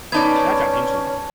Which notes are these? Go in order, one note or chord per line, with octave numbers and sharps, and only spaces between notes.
B3 C#4 D#4 D5 A5 G#6